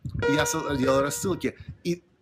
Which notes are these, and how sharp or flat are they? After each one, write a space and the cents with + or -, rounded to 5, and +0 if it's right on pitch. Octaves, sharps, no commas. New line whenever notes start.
A#4 +35
A#4 +35